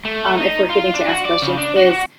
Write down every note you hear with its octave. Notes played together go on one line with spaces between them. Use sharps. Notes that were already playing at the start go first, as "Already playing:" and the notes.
A3
D#4
F4
D4
F#4
D5
C#3
D4
F#4
F#4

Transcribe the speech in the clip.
um, if we're getting to ask questions, is